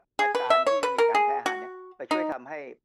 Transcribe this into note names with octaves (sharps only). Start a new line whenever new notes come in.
G#4
B4
E5
C#5
B4
A#4
G#4
F#4
D#4